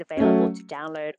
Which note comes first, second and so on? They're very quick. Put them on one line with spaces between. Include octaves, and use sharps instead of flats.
C#4 A3 F#3